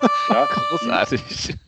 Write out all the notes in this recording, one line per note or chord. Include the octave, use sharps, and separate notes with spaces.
D5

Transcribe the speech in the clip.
Ja, die, Großartig.